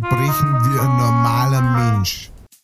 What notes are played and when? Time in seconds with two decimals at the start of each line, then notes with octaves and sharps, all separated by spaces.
0.03 F4
0.28 D#4
0.54 D#4
0.79 C#4
1.56 C4
1.75 A#3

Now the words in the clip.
brechen wie ein normaler Mensch.